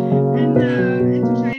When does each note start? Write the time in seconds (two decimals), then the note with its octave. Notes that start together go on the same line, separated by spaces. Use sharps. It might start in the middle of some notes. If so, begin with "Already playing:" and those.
Already playing: C#3 F#3 A#3
0.12 C#3
0.34 B3
0.55 B2 B4
0.78 F#3
1.00 B2
1.23 A#3